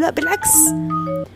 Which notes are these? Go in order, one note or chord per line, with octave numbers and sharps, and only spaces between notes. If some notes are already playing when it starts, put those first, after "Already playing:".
F#6
A5
D#4
E3
D#6
C#5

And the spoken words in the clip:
لا بالعكس.